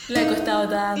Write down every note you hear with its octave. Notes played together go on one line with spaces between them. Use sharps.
D#4